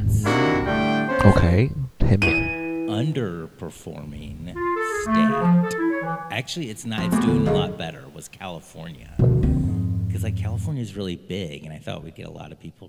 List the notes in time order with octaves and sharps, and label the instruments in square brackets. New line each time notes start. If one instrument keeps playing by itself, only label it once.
[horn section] C3 D#3 A#3 D4 E4 F#4
A2 D3 G3 A3 D4 G5
B3 C#4 C5
[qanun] E3 [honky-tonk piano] D#7
[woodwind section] F4
A4
G#4
A3
C#3
F3
A4
E4
C#5
E3
[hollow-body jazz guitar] F2
[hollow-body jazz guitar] B2 [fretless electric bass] G#3 A3 [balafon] B3 D6
[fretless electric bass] E2 D3 E3 [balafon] A4
[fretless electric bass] D#1 G#1 F#3 [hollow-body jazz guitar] D2 G2 [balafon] G#4 D#5 F5
[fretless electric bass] D2 D3 F3 [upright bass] B2
[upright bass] C4
[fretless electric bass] F2 G#2 G#3